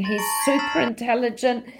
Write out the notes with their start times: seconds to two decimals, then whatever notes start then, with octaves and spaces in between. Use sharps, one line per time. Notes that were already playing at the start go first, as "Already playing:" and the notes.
0.04 C6 A6 A#6
0.18 A5 A#5 C#6 D7 F#7
0.39 G#6 B6 C7
0.59 E6 F6 A6 B6 E7 F#7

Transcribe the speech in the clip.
He's super intelligent,